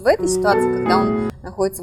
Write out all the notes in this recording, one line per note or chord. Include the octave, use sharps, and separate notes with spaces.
F#3
B2 A4
A2 G#4